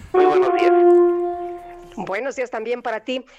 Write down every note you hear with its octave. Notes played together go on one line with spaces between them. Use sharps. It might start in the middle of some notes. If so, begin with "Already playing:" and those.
F#4
F4